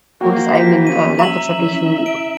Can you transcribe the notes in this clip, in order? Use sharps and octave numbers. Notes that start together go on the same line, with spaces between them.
A#3 F#4 C5 G5
B6
C#4 D#7
E5 A#5 F#7
C#4 E4
D7